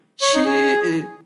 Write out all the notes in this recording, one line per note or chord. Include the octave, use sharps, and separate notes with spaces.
C#5
D#4
G#4